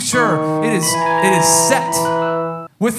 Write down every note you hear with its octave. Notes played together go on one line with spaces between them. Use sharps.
D#3 C#6
E3 B5
G#5
A#5
G#5
A#5
A#5
E3 B5
F#6
E6